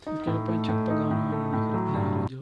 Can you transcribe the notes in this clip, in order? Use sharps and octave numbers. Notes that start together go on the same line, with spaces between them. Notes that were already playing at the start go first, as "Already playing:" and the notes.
D#4
A2
A3
A2
D#4
A2
A3
A2
F#3
G2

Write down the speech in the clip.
Každopádně Chuck Pagano ho nenahradil